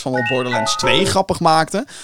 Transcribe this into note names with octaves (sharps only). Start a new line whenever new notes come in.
G#5 F#6 A#6
E7 F7
C#5 E5 G#5 A5 F#6 B6
D#6
F#4 C5 A5 A#5 E6
E4 G4 C#5